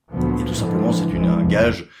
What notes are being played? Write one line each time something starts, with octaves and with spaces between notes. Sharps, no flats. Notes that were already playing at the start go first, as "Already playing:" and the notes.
D2 A#2 F3 F#3 B3
A2 D3 E3 F3 G#3
A1 F2 E3 F3 G#3
F1 B1 E2 G#2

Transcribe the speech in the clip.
Et tout simplement, c'est une, un gage,